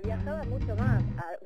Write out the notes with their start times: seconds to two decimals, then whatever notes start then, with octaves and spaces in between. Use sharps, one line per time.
0.04 F#2
0.20 G3
0.43 G#1
0.60 F#2 F4
0.78 G#2 B2
0.99 B1